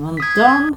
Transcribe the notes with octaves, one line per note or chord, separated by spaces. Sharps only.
D#6 G#6 B6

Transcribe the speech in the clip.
Want dan